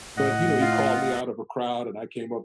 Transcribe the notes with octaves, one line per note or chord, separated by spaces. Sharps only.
A2 D#5 F#5
F4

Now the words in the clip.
But you know, he called me out of a crowd, and I came up.